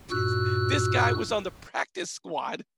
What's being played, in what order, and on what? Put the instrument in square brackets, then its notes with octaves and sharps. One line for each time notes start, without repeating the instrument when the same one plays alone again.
[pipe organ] G2 A#2 F#4 E6 F#6